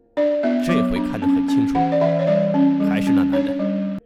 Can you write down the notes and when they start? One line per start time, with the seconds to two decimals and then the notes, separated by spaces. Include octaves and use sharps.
0.17 D4 D5
0.43 B3 E5
0.69 F#3
0.96 D4
1.22 C#4
1.48 C#4
1.75 E3 F#5
1.92 D5
2.01 E3 E5
2.19 C#5
2.27 G3 D5
2.54 C#4
2.80 G3
3.07 C#4
3.33 D4 C#5
3.59 G3